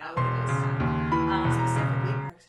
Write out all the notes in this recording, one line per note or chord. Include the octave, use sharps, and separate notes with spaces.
E1 C6
C#3
D#2
E3 B5
E1
A#5
C#3